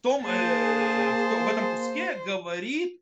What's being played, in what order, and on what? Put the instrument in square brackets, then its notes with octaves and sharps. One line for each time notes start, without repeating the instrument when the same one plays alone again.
[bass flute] A#3 [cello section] G#4 [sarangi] C5 [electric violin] A5